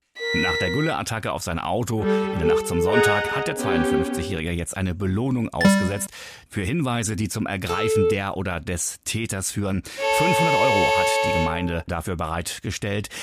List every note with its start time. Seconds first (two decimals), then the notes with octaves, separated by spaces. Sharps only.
0.20 A#4 B6
2.02 G3 A4
2.44 A4
2.91 G#4 D#5 F#5 A#5
3.57 B3 C#4 G4
5.61 G3 A6
7.69 A4
9.99 A4 C#5